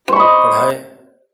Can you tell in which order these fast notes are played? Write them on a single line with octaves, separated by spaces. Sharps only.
C5 C#6 B5 D#5